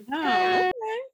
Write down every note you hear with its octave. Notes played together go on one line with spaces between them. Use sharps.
F#4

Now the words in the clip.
Oh, Yeah. okay.